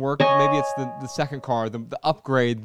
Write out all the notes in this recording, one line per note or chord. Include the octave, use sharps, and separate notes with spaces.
C#5 D#5 G#5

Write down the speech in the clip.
work, maybe it's the, the second car, the, the upgrade,